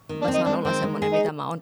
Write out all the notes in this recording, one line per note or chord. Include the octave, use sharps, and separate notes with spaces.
D#3
D4
C4
D#4
G#3 D4
D#3 C4
G#3
G#4
D#4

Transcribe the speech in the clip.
mä saan olla semmoinen, mitä mä oon.